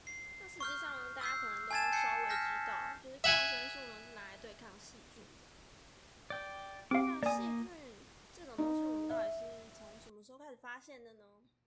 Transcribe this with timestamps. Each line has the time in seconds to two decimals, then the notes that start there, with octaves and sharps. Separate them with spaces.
0.07 C7
0.60 C#6 F6 G6
1.21 E6 G6 C7
1.71 G#5 A5 G#6 A6 E7
1.92 G#5 A5 G6 C7 C#7
2.29 F6 G6 A#6 B6
3.24 E5 F#5 G#5
6.30 D5 G5
6.91 C4 G4 F5 D6
7.23 A#3 D5 G#5 D#6
8.58 D#4
9.10 E5